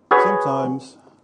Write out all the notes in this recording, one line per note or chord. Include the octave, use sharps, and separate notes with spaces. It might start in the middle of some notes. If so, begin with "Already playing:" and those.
F#4 G#4 B4 C#5